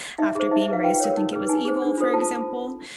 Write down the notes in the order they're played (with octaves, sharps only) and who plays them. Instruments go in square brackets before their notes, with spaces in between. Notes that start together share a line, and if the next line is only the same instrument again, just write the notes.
[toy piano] D#4 E5
G#4 C5
D#4 E5
E5
G#4 B4 F5
F4 G5
A#4 C#5
D#4
G#4 B4
D#4 G#5
G#4 C5
D4
F4 A4 C5
F4 A5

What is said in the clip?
after being raised to think it was evil, for example.